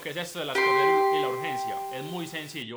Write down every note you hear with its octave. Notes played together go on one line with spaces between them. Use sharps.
G4 C6